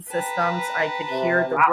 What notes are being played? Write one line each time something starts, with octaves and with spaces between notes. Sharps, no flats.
B4 G5 A5 A#5
C3 E5